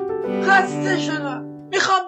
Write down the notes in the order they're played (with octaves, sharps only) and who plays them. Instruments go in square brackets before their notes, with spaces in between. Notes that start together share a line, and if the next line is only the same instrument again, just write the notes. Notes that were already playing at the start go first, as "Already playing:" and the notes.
Already playing: [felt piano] F#4 G4
A4
[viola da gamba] G3 B3 [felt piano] B4
[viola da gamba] D3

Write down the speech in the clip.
خسته شدم. می‌خوام